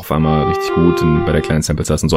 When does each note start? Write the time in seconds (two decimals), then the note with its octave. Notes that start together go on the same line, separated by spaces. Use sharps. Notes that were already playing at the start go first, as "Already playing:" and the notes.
0.21 G4
0.68 F4
1.15 G4